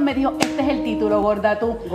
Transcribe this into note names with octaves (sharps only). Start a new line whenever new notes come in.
D#4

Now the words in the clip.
Me dijo, este es el título, gorda tú.